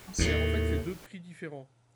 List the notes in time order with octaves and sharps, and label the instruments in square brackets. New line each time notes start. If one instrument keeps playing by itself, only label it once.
[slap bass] D#2 A2